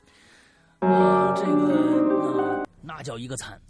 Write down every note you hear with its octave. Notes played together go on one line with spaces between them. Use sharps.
F#2
D5
G4
D4
D#4
C4
G4
F#5